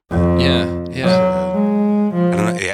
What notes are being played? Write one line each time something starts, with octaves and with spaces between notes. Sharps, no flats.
F2
F#3
G#3
F3